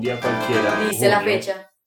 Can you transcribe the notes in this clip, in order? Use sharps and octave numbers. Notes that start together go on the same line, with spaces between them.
F5
G3 A3 D4 E4 G4
C5
A#3 D#4 E4 G4 G#4
G#3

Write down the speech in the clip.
día cualquiera... Dice la fecha